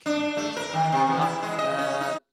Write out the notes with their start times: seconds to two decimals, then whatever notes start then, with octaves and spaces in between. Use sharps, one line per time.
0.06 D4
0.37 A3
0.57 A#4
0.73 D#3
0.92 C3
1.07 E2
1.21 E4
1.43 G#3
1.59 D#5
1.78 C#4
2.01 D#4